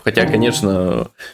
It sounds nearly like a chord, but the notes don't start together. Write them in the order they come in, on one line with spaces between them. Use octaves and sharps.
F#3 C3 D#3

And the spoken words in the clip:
Хотя, конечно,